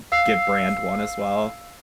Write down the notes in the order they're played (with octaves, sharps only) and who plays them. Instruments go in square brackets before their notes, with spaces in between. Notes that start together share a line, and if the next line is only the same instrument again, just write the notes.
[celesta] F5 E6 C7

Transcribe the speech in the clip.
give Brand one as well.